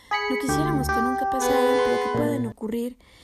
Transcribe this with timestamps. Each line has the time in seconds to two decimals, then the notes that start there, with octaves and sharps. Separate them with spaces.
0.11 G#4 B5 C#7
0.48 D2 G4
0.89 G4
1.40 B3 G#4 B4
1.79 C6
2.14 A#2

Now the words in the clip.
no quisiéramos que nunca pasaran, pero que pueden ocurrir